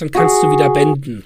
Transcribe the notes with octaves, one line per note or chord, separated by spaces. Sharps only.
F#4 G#4